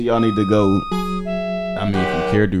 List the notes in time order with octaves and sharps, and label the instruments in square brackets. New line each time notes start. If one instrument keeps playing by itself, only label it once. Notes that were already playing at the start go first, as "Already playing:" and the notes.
[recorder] D#6
[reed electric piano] F#3 [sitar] G#4
[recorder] E5
[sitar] D#2 G#3 G4 [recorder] F#5